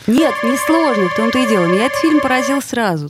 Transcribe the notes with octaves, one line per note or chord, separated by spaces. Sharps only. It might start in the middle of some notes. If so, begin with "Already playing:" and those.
C#5 D5 C6